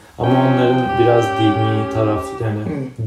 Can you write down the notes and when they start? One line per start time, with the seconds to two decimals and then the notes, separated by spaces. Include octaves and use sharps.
0.24 F3 C#4 G5
0.89 C#4 G4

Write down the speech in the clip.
Ama onların biraz dini taraf yani Hı.